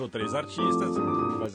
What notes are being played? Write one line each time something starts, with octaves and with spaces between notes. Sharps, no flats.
G2 D#6
F3 A3 C4 D6
G2 D#6
D6
D#6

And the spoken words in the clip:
ou três artistas, mas